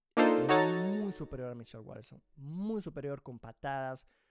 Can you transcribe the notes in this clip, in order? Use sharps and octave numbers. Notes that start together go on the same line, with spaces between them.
A#3 D4 D#4 F4 A4 C5
D#4 F#4 A4 C#5 A#5 A6